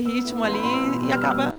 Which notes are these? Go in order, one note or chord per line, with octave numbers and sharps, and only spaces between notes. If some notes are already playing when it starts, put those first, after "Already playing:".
B3 E6
A2
A1 C6
B5
A1 C6
E6
B2
G3
F6
B2 E6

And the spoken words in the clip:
ritmo ali e acaba